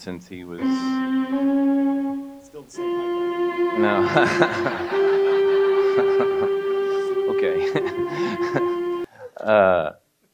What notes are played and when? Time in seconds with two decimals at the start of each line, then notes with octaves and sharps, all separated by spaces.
0.59 C4
1.31 C#4
2.75 F4
4.92 G4
6.37 G4
7.09 G4
7.81 F4
8.54 F4